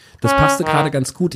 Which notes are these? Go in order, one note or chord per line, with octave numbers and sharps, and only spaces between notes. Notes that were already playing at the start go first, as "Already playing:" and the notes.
C#4
D#3